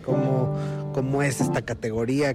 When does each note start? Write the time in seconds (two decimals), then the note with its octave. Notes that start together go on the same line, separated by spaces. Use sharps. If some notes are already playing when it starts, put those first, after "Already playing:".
0.09 D3 G3 D4
1.39 D3 F3 C4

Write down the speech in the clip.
¿Cómo, ¿Cómo es esta categoría?